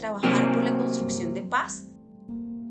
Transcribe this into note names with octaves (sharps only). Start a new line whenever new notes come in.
C3 F#3 A#3 C4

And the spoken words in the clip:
trabajar por la construcción de paz?